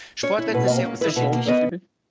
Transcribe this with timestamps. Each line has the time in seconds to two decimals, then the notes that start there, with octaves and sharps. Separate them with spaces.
0.23 C#4 C#5
0.38 E4
0.54 B2 B4
0.70 A#3
0.85 C#4
1.01 E4 B4
1.16 B2 B4
1.32 A#3
1.48 B3 D#5